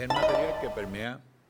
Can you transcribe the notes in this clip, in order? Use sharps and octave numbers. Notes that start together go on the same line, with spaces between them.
A5
B5
D#5
D5
A5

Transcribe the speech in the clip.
el material que permea